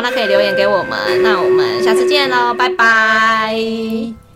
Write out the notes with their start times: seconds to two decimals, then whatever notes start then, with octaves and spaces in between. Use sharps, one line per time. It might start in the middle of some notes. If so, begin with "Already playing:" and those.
0.09 C5
1.07 F#4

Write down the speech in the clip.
那可以留言给我们。那我们下次见喽，拜拜。